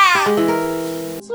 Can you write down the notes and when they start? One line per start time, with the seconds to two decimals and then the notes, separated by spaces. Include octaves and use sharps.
0.15 G4
0.26 G#3
0.37 E3
0.48 A#4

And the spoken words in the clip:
so